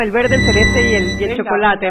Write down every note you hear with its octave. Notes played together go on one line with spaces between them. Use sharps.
C2 G2 A#2 B6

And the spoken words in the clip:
El verde, el celeste y el, y el Venga, chocolate.